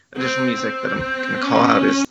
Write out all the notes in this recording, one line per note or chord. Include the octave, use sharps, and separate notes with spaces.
C4
C4
C#4